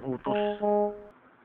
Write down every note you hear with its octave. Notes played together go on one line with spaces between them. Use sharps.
G#3
G#3